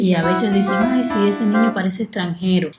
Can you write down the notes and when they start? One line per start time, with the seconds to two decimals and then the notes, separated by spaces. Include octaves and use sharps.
0.23 E4 F#4
0.52 F4
0.66 G4 C5 F5
0.81 E4
1.10 D4 E4
1.53 G4 C5 F5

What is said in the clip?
Y a veces dicen, ay, sí, ese niño parece extranjero.